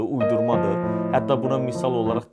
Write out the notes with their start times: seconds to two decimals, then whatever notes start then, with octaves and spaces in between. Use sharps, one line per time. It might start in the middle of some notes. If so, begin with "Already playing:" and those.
0.21 A#3 D#5
0.53 F3
0.83 A2
1.13 A2
1.44 A#3 D#5
1.75 F3
2.06 A2